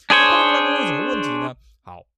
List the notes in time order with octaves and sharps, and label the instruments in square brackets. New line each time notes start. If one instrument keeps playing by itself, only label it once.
[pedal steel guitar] D4 G#4 C5 C#5